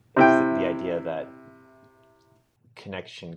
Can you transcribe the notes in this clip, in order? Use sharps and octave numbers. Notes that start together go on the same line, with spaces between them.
C3 E4 G5